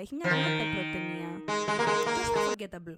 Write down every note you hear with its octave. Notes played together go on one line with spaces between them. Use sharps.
F3
D#3
G#3
G#3
A#3
G#3
A#3
G#3